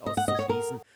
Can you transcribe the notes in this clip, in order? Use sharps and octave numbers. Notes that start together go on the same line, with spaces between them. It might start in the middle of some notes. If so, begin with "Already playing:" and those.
D#5
F#5
D#5
C#5
A#4